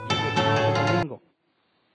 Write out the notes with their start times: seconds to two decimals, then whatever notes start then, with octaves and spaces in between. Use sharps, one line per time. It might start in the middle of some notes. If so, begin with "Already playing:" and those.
Already playing: A2 B4
0.10 A4
0.36 A2 F#3 A3 A4
0.56 G#4
0.75 F4
0.87 F4